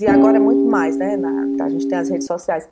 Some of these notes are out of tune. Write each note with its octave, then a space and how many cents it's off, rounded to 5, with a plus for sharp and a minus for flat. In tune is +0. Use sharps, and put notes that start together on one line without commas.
C#4 +0 E4 +0 G4 +35